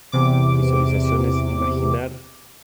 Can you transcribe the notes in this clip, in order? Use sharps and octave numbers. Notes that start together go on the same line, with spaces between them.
E2 C3 D6